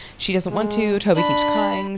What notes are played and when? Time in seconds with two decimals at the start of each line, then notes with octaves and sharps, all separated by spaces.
0.48 G#3
1.15 D4 B5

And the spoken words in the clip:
She doesn't want to. Toby keeps crying.